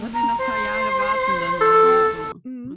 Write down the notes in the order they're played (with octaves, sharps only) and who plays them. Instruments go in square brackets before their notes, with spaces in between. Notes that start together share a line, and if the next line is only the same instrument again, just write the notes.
[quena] A#5
C5
[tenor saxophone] A4